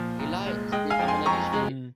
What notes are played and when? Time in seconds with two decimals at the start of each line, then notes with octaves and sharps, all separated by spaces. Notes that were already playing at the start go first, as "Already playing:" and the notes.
Already playing: A#2 F3 C5
0.19 C2
0.46 G#3
0.72 G#3 D#5 G5
0.90 F5 G#5
0.99 F2
1.08 G#5 C6
1.26 F2 A#5 C#6
1.53 G#3